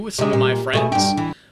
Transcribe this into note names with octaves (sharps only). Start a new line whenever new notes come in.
C3 G#3
A#2
B2 A3 G#4
G2 G4
E3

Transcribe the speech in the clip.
with some of my friends.